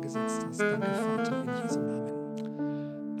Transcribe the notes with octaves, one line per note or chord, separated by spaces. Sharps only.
A3
G#3
G3
A#3
A3
A#3
C4
B3
A#3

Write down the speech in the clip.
gesetzt hast. Danke, Vater, in Jesu Namen.